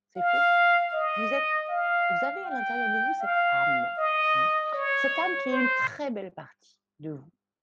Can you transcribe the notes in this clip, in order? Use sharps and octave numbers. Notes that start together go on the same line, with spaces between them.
F5
D#5
F5
G5
F5
D#5
C#5
C5